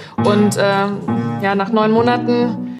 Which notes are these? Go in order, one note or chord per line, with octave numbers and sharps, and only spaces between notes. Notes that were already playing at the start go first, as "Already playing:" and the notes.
A#2 D#3
F#3
C3
E3
G3
C#3
A#2 B3
D3
G3
F#3
A#3
D#3
B2 A#3
D#4
G3
F#3
B3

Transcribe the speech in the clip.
Und ähm, ja, nach neun Monaten